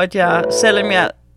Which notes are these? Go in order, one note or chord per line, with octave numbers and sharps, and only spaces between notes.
A2 F#3 A3 B4